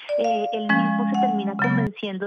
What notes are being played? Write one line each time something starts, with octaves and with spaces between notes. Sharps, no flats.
D5
F5
F3 G#3 C#4
F#5
C#3 F#3 B3